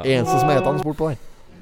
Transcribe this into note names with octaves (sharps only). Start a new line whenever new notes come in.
E3
F3 F#4
F#3